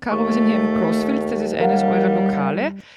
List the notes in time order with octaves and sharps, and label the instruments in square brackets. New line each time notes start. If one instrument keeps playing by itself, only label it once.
[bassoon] D#2 [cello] A3 [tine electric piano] C#6
[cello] G3 [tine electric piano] A#4 F5 F#5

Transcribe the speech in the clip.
Caro, wir sind hier im Crossfields, das ist eines eurer Lokale.